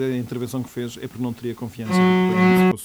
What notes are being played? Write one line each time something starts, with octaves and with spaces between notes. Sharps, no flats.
F#3
F#3